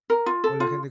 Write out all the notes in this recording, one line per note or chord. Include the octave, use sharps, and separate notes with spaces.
A#4
F4
A4
F4